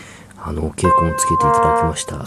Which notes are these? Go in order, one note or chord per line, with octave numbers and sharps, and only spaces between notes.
C5
A#3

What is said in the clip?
あのお稽古もつけていただきました。